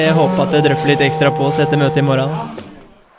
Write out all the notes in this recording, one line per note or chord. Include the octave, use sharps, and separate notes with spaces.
F#3
D#3
F#3
D#3